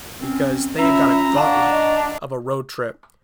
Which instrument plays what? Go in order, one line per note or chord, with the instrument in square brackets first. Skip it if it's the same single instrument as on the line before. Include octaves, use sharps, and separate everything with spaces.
[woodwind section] C4 C#4
[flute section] C#4 F4 B5 [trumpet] E5 [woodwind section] A#5
[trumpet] D4 [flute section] F5 F#5 C#6
[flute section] D#5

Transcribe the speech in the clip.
because they've got a gauntlet of a road trip